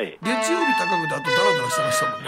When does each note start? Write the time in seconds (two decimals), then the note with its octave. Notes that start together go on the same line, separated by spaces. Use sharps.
0.23 A3
0.58 A5
1.24 B4
1.69 D#5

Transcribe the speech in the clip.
月曜日高くて、あとだらだらしてましたもんね。